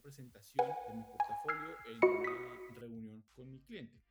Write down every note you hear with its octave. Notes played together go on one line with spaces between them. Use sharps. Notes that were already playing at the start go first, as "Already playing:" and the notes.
B4 F#5 G#5
G#5
E6 F6 G#6 C7
F#4 D#5 B5 C#7
D#6 B6